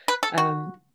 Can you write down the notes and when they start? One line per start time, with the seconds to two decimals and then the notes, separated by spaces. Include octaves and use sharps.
0.08 B4
0.23 A4
0.38 F#4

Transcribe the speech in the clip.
um,